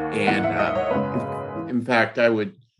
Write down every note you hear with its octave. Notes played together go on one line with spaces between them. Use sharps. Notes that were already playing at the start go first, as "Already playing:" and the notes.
Already playing: D#2 D#3 A#3 F#5
G#2 E3 A#3 F#5
E5
D#5
C#5
F#2 C#3 G#3 B4
E3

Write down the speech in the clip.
And um, in, in, fact, I would